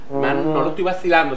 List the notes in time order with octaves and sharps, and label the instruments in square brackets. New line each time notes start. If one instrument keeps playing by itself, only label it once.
[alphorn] C#3
D#3